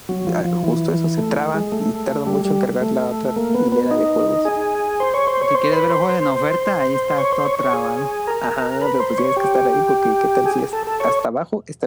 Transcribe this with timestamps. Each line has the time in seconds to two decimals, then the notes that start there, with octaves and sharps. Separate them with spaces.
0.09 F#3
0.27 F3
0.45 F3
0.63 E3
1.18 A3
1.54 G#3
1.72 A3
2.27 G3
2.45 G3
2.81 A3
3.36 A#3
3.54 B3
3.72 B3
3.91 D#4
4.45 G#4
5.00 C5
5.14 C#5
5.27 C5
5.41 C#5
5.55 C5
5.73 B4
5.90 C5
6.09 C5
7.18 C#5
7.32 C5
7.45 C#5
7.59 C#5
7.73 G#4
8.27 A#4
8.81 B4
9.00 C5
9.18 C#5
9.37 G4
10.46 G#4
10.73 A4
10.87 A4
11.00 C#5